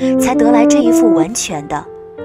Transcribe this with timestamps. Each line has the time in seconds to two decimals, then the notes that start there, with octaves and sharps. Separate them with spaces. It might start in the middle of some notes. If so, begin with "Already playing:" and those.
Already playing: C4
0.34 D4
0.83 E4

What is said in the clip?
才得来这一副完全的。